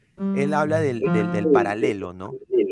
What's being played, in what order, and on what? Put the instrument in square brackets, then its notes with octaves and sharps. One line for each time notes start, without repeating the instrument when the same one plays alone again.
[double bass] G3
F3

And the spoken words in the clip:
él habla del, del- paralelo, ¿no?